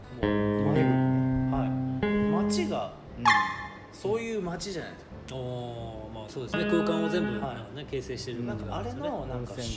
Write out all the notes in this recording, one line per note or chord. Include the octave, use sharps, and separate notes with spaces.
G#2
C3
G#3
G#5 C6 A6
G#3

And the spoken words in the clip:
湯巡りね。はい。街がうん。そういう街じゃないですか、おーまあそうですね。空間を全部はいなんかね形成してるなんかあれのなんか